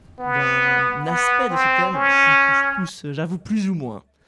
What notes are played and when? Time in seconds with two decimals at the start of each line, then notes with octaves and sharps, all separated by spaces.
0.20 B3
1.07 B3
1.50 C4
1.93 C#4